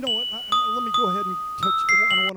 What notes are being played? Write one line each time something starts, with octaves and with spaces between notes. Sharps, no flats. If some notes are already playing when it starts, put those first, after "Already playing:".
F#7
D#6
D#6
E6
C7
F#7